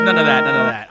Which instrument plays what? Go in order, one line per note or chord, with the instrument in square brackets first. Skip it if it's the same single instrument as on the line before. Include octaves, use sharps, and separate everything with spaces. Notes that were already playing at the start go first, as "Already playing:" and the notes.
Already playing: [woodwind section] A3 A#4
D#3
A3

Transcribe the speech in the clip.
none of that, none of that.